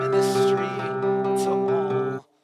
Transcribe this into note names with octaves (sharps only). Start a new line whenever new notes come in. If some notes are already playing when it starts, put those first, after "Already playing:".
Already playing: C3 F5
G3
C3
C3
C3
G3
G3
G3
C3
C3